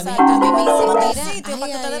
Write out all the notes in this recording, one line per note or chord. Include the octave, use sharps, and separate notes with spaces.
C#4 D#4 F#4 F#5 A#5 C#6
F4 F#4 C5 A5 C6
E5
A#4 D5 E5 A5
A4 G#5 A#5
A#4 E5 F5 G#5 A5